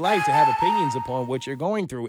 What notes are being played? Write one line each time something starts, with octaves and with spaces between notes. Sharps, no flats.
G#5
A5
A#5